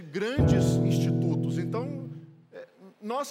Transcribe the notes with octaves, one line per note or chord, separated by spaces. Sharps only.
B2 D3 E3